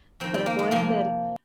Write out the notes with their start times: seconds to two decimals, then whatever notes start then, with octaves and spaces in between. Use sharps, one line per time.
0.20 F2 D#3 C4
0.34 C4
0.46 A#3
0.59 G#3
0.71 F2 C3 F3 A#3